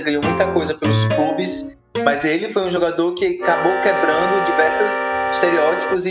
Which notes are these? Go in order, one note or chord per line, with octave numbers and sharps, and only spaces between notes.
F2 C4 G4
A2
C#4 D#4
A#3
C4 G4 A#4 D5